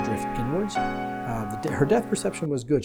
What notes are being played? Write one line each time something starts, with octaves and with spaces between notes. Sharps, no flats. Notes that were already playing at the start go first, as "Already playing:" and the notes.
Already playing: B2 G#3 C#4 G#5
B2 G#3 C#4 F#5
B2 G#3 C#4